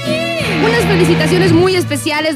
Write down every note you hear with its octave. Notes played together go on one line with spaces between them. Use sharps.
E2 A#3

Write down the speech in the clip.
Unas felicitaciones muy especiales.